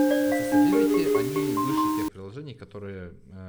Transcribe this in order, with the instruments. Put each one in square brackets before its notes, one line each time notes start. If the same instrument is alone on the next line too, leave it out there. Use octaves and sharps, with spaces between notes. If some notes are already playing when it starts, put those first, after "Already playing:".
Already playing: [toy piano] D4 [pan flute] C5
[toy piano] D5
F5
D4
[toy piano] G4 [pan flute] A#4
[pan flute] G#4
[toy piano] G4
[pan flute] G#4
[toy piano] G4
[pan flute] D4 [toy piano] G4
[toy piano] C6
[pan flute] D#4
[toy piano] C6